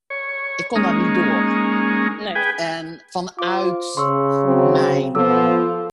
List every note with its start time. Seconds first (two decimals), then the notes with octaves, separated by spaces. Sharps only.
0.10 C#5
0.75 G#3 A#3 C#4 D#4
2.35 G#4 B4 G5 G#5
3.39 F4 C5 D6
3.97 C#3 C6 C#6 E6
4.44 F#3 C4
5.15 F3 B3 A4 D6 E6
5.44 F4